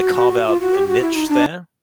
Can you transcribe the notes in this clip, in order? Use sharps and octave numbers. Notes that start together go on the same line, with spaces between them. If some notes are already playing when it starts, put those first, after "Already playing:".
Already playing: F#4
F4
F#4
G4
F#4
E4
D#4
D4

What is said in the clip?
to carve out a niche there